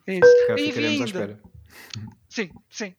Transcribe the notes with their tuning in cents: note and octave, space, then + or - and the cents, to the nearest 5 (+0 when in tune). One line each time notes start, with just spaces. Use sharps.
B4 -20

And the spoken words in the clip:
É isso. Cá e vi ainda. Sim, sim.